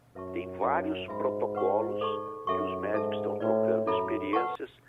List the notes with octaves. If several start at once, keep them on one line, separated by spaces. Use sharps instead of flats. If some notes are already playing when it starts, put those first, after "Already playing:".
F#2 B4 E5 A5 C#6
F#2 A4 E5 A5
G#2 F#4 B4 E5 G#5 B5
B4 F#5 C#6
A4 D5 A5 C#6
F#2 A4 E5 G#5 C#6
G#2 A4 E5 A5
A2 F#4 B4 D5
F#2 E4 A4 E5 B5
B4 F#5 A5 C#6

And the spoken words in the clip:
Tem vários protocolos que os médicos estão trocando experiências